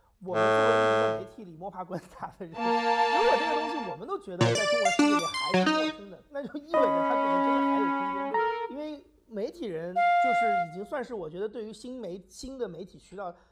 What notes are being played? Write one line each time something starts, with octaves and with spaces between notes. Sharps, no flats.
A2
A#3 A5
A#2
D5
F5
D4
D6
C6
F#3
D#4
C#4 C#5 D#5 B5
A4 A#4 A#5
F5